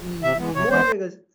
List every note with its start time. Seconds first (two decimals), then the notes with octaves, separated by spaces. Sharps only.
0.23 C3 E5
0.39 E3 G#3 B3
0.54 C3 C#5
0.70 E3 G#3 B3 C5